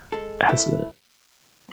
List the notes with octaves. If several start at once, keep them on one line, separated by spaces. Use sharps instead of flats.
G#3 A4
A3 E4 A4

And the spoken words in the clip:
has a